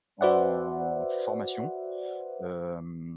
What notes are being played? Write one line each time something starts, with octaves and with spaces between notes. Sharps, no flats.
F#4 B4 C5 D5 E5 F#5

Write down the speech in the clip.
en formation euh,